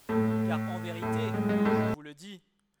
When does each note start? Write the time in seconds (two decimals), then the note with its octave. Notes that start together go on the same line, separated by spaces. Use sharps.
0.09 A2 A3
1.02 A2 A3
1.34 G#3
1.49 G#3
1.65 A2 A3